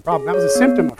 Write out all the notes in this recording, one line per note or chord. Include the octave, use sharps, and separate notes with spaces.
G#4
C#5
B3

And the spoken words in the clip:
problem. That was a symptom of